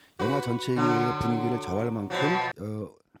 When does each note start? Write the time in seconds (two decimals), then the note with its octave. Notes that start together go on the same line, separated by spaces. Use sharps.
0.19 F#4 B4
0.76 D3 F#3
2.10 B2 F3 F#3